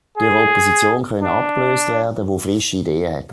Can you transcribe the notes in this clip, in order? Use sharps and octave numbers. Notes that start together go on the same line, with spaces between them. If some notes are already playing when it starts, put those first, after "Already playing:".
G#4
D4